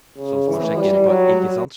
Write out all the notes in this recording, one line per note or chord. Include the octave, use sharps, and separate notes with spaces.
C#3
E3
G3
F#3